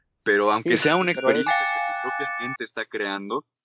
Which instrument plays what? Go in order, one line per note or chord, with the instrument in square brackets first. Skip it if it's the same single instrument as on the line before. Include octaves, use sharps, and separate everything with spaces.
[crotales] F#6 [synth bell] D7 F7
[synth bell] F5 G5 G#5 [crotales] D6 A6 C#7